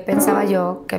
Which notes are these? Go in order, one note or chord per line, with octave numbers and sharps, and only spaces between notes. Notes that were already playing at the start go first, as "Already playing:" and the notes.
C#4
D4
F#4
A4
B4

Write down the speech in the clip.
pensaba yo que